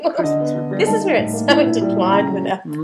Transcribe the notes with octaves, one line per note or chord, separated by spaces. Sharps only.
D3 D#5
B3
D3
G3
D#4 A5
D#4
A2
A#3
E4
A#2
G3
G3
C#3 A#5
F#3